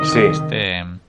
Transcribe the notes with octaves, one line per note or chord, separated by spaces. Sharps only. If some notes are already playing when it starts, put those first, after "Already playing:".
Already playing: C3 D#3 D#5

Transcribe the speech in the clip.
O sea, Sí. esté-